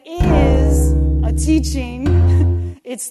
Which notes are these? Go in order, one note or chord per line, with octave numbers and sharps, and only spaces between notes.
C#2 D#3
F2